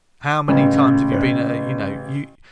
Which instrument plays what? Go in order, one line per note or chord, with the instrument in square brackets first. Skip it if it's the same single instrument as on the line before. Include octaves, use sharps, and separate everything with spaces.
[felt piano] A1 C#3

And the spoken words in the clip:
How many times have you Yeah. been at? A, you know, you,